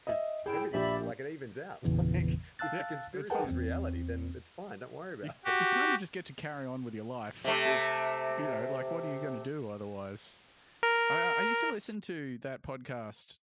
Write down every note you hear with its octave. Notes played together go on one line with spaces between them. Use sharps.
D#5 E5
A2 E4 G#4 G5
A#1 G4 D5 E5 B5
G#1 E2 A#2 C#3 E3 B3
F5 A5 E6 F#6 A6
G#4 A#4 B4 F#5 G5 A5
E2 C4
F#4 G4
C3 A3
A#4